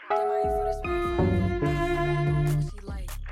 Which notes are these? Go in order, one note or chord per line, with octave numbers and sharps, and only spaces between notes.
G#4 E5 F#5
F4 D#6
E2 G2 F#3
D3 F4